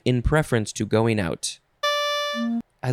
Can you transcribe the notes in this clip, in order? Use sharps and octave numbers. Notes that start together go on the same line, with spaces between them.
D5
A#3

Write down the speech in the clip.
in preference to going out. I